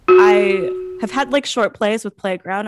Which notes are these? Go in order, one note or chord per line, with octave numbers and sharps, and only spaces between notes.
F#4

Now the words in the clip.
I have had like short plays with Playground.